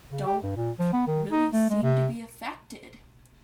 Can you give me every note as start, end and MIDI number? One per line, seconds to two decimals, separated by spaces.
0.11 0.24 49
0.27 0.37 67
0.43 0.51 43
0.57 0.71 46
0.79 0.88 53
0.93 1.04 59
1.07 1.23 51
1.31 1.47 63
1.52 1.66 57
1.70 1.78 56
1.83 2.07 48